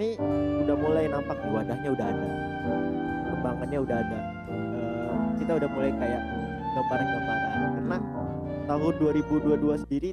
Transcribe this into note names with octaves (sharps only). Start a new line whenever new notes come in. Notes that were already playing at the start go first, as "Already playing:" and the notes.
G2 D3 G3 D4 D5
A2 E3 A#3 C#4 E4 C#5
C#2 C#3 G3 D4 G5
G5
F2 D3 G3 A#3
E2 E3 G3 D4
G5
F2 D3 F3
G2 F3 A3 G5
F5
A2 E3 G3 F5
F5
E2 E3 A3 E4
F5
A#2 A3 C#4 E4
G5
D2 C#3 F3 A#3 C#4
A5
F2 C#3 G3 C#4 G5
G5
E2 C#3 G3
F2 D3 G3 D4
D5
G2 F3 C#4 C#5
A#4
A#2 F3 A3 D4